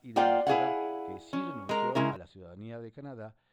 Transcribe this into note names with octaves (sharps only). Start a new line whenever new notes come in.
A#3 F4 C5 D5 F#5 G5
E4 G#4 F5 F#5
C#4
G#3 A#4
C#3 G#3 E4 A#4